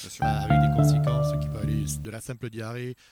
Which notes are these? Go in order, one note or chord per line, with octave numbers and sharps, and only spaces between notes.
D2 G5
D2 F5
D3 E5
D2 D5
D2
D2